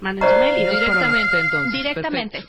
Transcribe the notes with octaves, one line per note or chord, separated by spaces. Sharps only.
C5 D5 F5 A#5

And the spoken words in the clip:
Manden su mail y dos por. Directamente, entonces. Directamente, perfecto.